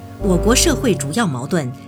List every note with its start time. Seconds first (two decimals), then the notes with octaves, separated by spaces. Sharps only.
0.21 G#1 G3
0.72 C#3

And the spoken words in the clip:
我国社会主要矛盾